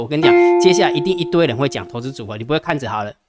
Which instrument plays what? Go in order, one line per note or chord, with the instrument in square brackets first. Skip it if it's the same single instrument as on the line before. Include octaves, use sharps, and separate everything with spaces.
[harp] F4 A5 C#7